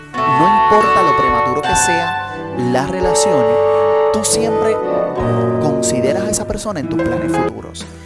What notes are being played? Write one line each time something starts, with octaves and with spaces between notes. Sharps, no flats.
A3 B3 F#4
A4 D5
C5 F#5 A5
G2 E3
F#3 C#4
G#4 A4 C#5 D5 A#5
D3 E3
A4 B4 D#5
C#3 F3 G#3 B3 D4 F#4
F#2 A#2 D#5
E3
C5
E3
G#4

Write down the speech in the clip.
no importa lo prematuro que sea la relación, tú siempre consideras a esa persona en tus planes futuros.